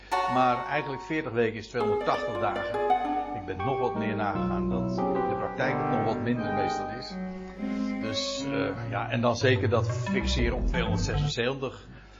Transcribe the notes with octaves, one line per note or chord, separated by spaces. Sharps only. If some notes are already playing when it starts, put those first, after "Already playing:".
F#4 C#5 A5 A#5
G#4
D5
D5
F4
D5
G#4
F#5
D4
G4 G5 C#6
G3 G#3 D#4 A#4
B1 F#3 F4 E6
B2 F#3 E4
F#3 C4 C#4 G4 G#4
G4 B4 C5
B2 D3 D#3 G3
D#2 D3 G#3 B3 D#5 G5
F#3
G#3 C4
C#5
C#3
A#2
A2
G2
A#2
B2
G3
C2
G1
E1
F3
G2
G1
D3